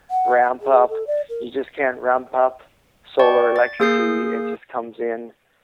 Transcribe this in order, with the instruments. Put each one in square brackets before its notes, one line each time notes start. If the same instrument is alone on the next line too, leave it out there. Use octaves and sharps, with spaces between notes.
[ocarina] F#5
G#4
A4
D5
A#4
[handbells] D5 G5 C#6
A6
A#3 G#4 D#6 G6 C7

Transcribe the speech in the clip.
ramp up, you just can't ramp up solar electricity. It just comes in